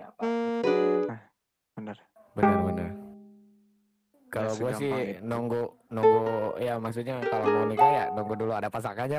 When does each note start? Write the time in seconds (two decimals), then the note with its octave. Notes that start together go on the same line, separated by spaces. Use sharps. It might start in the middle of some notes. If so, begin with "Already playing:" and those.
0.22 A#3
0.63 F#3 D4 G#4 B4
2.43 G#3 G4
6.03 A4
6.26 A#4
7.22 G4 A#4
7.44 D4 G#4 A#4
7.77 G#4 F#5 A5